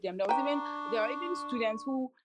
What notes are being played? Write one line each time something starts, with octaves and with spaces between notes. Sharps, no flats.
D4 B4 G5 A#5 C#6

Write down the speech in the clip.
them. There was even there are even students who